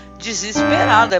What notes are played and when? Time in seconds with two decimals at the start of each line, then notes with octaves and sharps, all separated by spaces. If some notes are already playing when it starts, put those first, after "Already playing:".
0.55 G#2 D4 G5